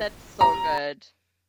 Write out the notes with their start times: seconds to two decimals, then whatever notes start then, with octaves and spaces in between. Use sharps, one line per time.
0.41 A#5